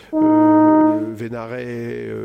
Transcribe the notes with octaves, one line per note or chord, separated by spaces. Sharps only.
D#4